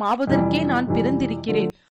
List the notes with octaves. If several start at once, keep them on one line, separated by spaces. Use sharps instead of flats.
F2 C3 E3 G3
F2 C3 E3 G3
D3 F3 A3